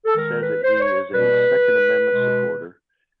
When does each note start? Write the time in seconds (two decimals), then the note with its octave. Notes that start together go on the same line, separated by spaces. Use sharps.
0.06 A4
0.15 D#3 G#3 A#4
0.39 B4
0.64 C5
0.80 C#5
1.12 B2 G3 A#3 B4
2.09 B2 G#3